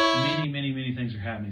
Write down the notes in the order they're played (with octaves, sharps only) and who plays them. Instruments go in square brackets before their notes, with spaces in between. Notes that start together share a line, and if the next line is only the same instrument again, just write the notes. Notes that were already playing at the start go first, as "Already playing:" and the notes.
Already playing: [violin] E4 [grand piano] C#5